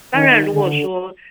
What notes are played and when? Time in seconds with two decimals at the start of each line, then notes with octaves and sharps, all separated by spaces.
0.15 D#3
0.54 D3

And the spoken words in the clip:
当然，如果说